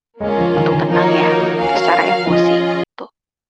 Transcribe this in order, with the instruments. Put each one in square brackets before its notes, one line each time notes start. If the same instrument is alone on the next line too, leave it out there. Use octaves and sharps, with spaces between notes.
[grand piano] G#3 [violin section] A#3 C#4 F4 A#4
[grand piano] F3
D#3
D#3
[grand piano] F3 [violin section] A#3 D#4 F#4 A#4 C#5
[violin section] C#4 F#4 A#4 F5
[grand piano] F3 [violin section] C#4 F4 G#4 D#5